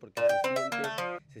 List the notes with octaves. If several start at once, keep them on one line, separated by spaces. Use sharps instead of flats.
A#2
G5
C4
E5
A#3
A3
F3